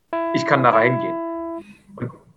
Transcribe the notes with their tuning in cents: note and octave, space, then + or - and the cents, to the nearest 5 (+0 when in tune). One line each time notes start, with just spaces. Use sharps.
E4 +20
E4 +20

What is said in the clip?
Ich kann da reingehen. Und